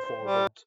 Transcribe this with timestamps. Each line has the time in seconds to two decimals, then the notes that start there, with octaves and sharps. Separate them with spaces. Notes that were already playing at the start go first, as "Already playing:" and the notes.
Already playing: C5
0.22 G3